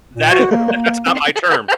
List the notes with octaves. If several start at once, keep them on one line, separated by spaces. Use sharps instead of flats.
A#2
F#4
A#3
A#3
C4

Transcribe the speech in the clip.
that is that's not my term.